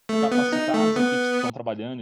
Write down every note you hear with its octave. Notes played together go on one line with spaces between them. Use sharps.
A3
B3
D#4
A3
B3